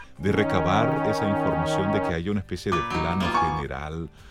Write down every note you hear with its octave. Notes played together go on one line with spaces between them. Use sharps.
D#3 C#4
A#2 B4 D6
F#3 D#4
A#3 B3 F4
G#5 C#6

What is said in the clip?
de recabar esa información, de que haya una especie de plano general